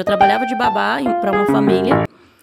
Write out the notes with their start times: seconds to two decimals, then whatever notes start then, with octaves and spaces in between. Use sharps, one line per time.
0.07 D#5
0.21 G5
0.64 A5
1.06 F4
1.33 G#4
1.48 C#3
1.67 F#2
1.91 A1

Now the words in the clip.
Eu trabalhava de babá para uma família.